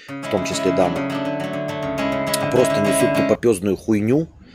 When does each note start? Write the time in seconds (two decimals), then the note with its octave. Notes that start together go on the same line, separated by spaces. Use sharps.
0.08 C#3
0.23 G#3 C#4 E4
0.37 C#3
0.52 G#3 C#4 E4
0.66 C#3
0.80 F#3 A3 D4
0.96 C#3
1.10 F#3 A3 D4
1.25 D3
1.40 F#3 A3
1.53 D3
1.68 F#3 A3
1.83 C#3
1.98 G#3 C#4 E4
2.12 C#3
2.27 G#3 C#4 E4
2.40 D3
2.56 G#3 C#4 E4
2.70 D3
2.84 G#3 C#4 E4
3.00 D3
3.15 G#3 C#4